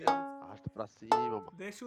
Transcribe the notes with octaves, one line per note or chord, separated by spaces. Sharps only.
C#4
A4